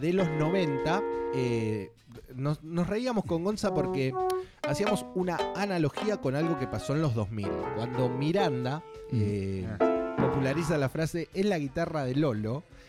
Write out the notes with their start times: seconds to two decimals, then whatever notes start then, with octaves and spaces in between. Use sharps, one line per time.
0.20 C#4 F4 G#4 A#4
3.67 F#3
4.10 F#4
4.64 D4
4.86 B3 D#5
5.39 G3 B3 A4
5.97 B3 C4 C5
6.41 C#4 F#4 C#5
6.81 D#5
7.43 F#3 G#3 B3 E4
7.63 C2 G#4 A4
7.94 E3 G#3 D#4 G4 A4 A#4
8.39 A4
9.80 C4 E4 F4 A4 E5
10.18 C2 F2 C3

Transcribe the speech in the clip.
de los 90, eh, nos, nos reíamos con Gonza porque hacíamos una analogía con algo que pasó en los 2000, cuando Miranda eh, Ah. populariza la frase es la guitarra de Lolo,